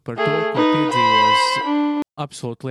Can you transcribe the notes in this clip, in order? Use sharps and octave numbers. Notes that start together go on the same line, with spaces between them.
A3 G#4
D#4 B4
C5 B5
D4